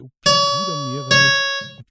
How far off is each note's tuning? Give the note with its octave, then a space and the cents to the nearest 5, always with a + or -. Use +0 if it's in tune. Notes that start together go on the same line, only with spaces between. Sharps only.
C#5 +40
C#5 -5